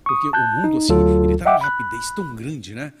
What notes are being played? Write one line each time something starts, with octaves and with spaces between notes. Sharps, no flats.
C#6 D#6
A5 F#6 G6
D#4
D2 F#3 F4 A4
D#5 E5 F#5 G5 D6
B5 F#6